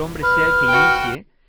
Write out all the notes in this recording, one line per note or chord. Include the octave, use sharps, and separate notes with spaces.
B4 F6
F#4 G5